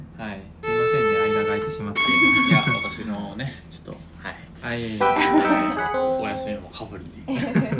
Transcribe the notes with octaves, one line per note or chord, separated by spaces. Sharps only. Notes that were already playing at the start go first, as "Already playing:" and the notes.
A4
C#6
B3 G4 B4 E5 G5
D#4 E5 G5 C#7
G#4 F#5 B5
C4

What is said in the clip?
い、はい、すいませんね間が空いてしまって。いや私のねちょっとはい。はい。あのお休みもかぶり